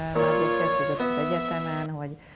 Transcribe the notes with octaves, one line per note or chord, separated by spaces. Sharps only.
A#2 F4 C#5
B3 E5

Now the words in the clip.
már ugye kezdődött az egyetemen, hogy